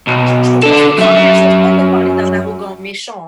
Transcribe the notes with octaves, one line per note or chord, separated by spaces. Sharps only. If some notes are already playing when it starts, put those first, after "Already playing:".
B1
D4 A4
F#2 E5